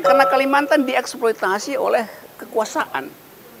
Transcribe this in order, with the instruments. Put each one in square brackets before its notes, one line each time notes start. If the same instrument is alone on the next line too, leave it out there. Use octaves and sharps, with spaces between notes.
[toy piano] C#5 F#5 C#6 E6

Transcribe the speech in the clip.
Karena Kalimantan dieksploitasi oleh kekuasaan.